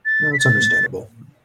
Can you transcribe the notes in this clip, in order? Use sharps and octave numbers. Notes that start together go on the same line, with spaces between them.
A6
B6
A6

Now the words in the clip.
No, it's understandable.